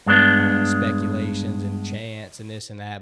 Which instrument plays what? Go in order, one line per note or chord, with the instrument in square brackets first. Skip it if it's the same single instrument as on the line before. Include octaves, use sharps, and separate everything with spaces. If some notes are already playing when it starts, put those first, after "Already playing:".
[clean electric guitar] G2 G#3 B3 D4